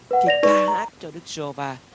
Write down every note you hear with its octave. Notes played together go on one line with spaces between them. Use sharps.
B4 F#5
D5 A#6 F7
D#4 B4 D5 C#6
A#5